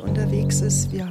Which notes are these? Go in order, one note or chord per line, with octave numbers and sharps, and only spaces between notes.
F#1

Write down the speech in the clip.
unterwegs ist. Wir